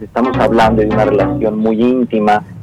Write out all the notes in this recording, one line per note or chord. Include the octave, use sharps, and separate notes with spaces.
C4
C2 B2 F#3 C#4
C2 B2 F#3
C2 B2 F#3 C4
C#4
C2 B2 F#3 D4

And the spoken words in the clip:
Estamos hablando de una relación muy íntima